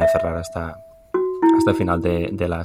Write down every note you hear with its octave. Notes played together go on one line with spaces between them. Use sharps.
E5
F#4
E4